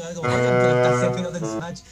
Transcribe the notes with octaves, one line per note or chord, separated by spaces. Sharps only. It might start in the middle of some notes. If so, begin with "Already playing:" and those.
B2
A2